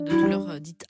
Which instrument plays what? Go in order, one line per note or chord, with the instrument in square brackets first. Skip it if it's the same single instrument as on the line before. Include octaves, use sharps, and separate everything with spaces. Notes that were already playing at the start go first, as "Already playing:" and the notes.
Already playing: [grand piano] D4
[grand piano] F#3 [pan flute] E4
[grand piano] G3